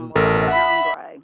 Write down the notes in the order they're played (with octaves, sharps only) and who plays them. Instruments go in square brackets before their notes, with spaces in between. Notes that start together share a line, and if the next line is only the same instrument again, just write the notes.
[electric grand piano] A1 A4 A#4
[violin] E5 B5 [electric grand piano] F#5